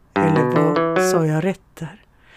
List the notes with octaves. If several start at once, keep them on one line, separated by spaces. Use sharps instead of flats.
G2
B2
D3
E3
F#3